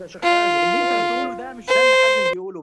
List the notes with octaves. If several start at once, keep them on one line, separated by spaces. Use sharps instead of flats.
F4
C5